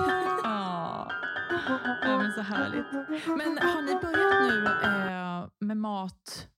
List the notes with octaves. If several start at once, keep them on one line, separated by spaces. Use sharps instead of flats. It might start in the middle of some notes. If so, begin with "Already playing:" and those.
Already playing: F#4 D#6 F6
G6 A6
C#6 D#6
D6 E6
F6 G6
F#6 G#6
G6 A6
F4 F#6 G#6
C4 F6 G6
B3 F#6 G#6
C4 G6 A6
F#6 G#6
C#4 F6 G6
D4
C#4
D#4
E4
E4
F4 G6 A6
F#4
G4 F#6 G#6
G6 A6
F#6 G#6
E6 F#6
F6 G6